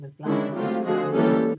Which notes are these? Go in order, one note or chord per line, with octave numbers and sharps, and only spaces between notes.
D#3 G#3 C#4 D4 E4
F#3 A3 C4 F4 G4
D3 F3 G#3 F#4 G#4
E3 G3 A#3 C#4 G4 A4